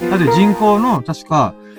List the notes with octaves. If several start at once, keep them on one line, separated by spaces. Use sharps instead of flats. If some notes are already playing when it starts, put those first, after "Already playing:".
Already playing: F3 B3 F4 B4
A#4